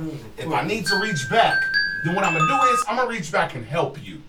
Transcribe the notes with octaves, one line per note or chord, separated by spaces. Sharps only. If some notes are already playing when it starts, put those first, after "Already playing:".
G6
G6
G#6
E7
D#6
D#6